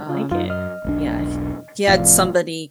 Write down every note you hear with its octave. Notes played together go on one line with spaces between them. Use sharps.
F4
F#2 D#4 F4
D#5 F6
E1 B1 D4
F1 F2 A2 F4 D5 F5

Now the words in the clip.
Um, like it Yeah. He had somebody